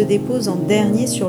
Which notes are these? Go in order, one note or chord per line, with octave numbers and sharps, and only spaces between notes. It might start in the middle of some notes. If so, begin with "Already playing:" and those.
Already playing: C3 D#3 F3 G#3
D#3 F#3
C3 D#3
A#2
C3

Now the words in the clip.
dépose en dernier sur